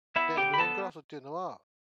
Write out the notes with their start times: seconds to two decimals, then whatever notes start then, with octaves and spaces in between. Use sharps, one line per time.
0.16 B3 E4 E5
0.37 D3 G4 G5
0.54 B5
0.60 B3 A4 A5